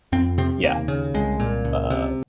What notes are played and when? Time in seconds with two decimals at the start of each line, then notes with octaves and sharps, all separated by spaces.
0.12 F2 C4
0.38 C3 C4
0.63 D#2 A#3
0.88 C#3
1.14 C2 G#3
1.40 A#2
1.65 C#2
1.90 C3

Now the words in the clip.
yeah, uh,